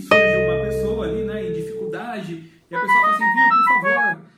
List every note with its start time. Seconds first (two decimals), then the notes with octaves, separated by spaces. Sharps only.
0.11 C2 A4 D#5
2.74 B4
2.88 B5
3.03 D#5
3.21 A#5
3.37 A#5
3.50 E6
3.67 B5
3.84 C#5
3.97 G#5